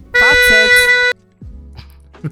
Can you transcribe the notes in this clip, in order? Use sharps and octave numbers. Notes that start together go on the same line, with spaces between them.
B4
B4